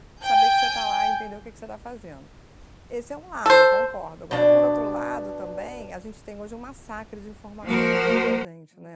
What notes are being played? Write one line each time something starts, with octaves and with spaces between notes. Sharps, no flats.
G5 G#5 G6
A4 C5
B2 D4
F3 A#3 F#4 A#4 C5